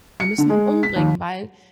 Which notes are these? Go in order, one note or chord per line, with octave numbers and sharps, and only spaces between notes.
C#7
D3
G#3
B6
D#2